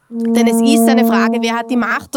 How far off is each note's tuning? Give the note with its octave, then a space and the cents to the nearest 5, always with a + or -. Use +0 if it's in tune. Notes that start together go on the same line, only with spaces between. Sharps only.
A#3 -30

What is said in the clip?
denn es ist eine Frage, wer hat die Macht?